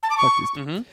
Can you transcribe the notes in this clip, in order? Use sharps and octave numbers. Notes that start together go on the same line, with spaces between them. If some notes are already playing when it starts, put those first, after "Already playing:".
A5
D6
C#6